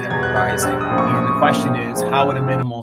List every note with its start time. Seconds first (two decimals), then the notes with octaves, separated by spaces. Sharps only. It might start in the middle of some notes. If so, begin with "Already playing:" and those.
Already playing: B2 G3 G#6 A6
0.10 E2 G#6
0.23 F#6
0.36 B2 F#6
0.41 G3
0.50 F#6
0.62 A#1 E6
0.81 D#6
0.90 A2 F3 A#3 C#4
0.98 C#6
1.15 A#1 D#6
1.41 A2 F3 A#3 C#4
1.68 A#1
1.94 G#2 F3 G#3
2.20 A#1 E6
2.47 F3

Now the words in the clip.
that were arising. And the question is, how would a minimal